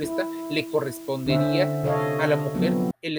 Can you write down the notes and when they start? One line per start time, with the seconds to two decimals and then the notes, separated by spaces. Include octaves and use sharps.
0.03 E4
1.26 D3 C#4 C5 E5
1.83 C3 A4 C#5 D#5 F5
2.54 F3 F#3 B3 C4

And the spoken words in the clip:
esta, le correspondería a la mujer el